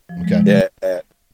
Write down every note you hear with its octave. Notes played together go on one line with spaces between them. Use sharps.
F3
G#3
C3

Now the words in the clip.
Okay. at, at